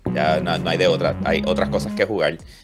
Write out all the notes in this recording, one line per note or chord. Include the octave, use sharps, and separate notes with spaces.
B2 F#3
E2 F#3
C#3
C#3
C#3
F#2
G3
C#2 G#3
C#2
D3